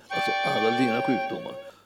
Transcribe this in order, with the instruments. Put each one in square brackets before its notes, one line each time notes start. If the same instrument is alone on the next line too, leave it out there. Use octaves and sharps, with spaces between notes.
[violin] D5 C#6 [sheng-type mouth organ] G5
[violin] C#5